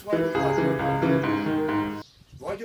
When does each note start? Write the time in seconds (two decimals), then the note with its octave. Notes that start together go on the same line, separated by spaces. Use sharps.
0.13 E3
0.34 C#2 G#4
0.57 C#3 E3
0.79 C#2
1.02 C#3 E3
1.23 G#2
1.46 D#3
1.68 G#2